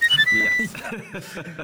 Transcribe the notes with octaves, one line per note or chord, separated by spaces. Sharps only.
A#6
F#7
A6
B6